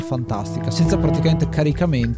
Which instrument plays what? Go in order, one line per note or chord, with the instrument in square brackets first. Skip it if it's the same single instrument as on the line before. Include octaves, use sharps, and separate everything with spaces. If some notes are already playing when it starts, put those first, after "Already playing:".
[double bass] G#2 E3